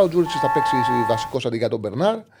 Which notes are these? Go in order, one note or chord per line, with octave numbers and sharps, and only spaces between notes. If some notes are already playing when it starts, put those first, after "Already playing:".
C#4 A5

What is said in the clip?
Ο Τζούρτσι θα παίξει βασικός αντί για τον Μπερνάρ.